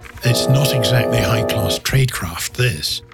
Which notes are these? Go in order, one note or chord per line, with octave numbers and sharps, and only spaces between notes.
E2 C3 D#3 F3 G#4 D5